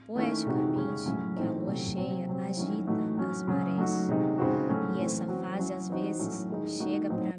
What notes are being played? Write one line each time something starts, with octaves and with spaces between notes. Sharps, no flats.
D#3 A3 C#4 E4
C3 D#3 G#3 D#4 F#4
C#3 G#3 C#4
A2 F#3 C#4 E4
A2 E3 A3 C4 D#4
C3 F#3 A3
C3 F#3 C4
C3 F#3 C4
D#3 F#3 C#4 E4
A2 E3 A3 D#4 F#4
F#3 C#4 F#4
C#3 F#3 C#4
F#3 A3 D#4 F#4
C3 D#3 G#3 D#4
C#3 G#3 C4 D#4 F#4
A2 F#3 A3 C#4
E3 A3 C4
F#3 C4 F#4
F#3 C#4 E4
E3 C4 D#4 F#4
A2 F#3 A3 C#4 E4
D#3 G#3 D#4
D#3 A3 D#4 F#4
A2 F#3 C4 D#4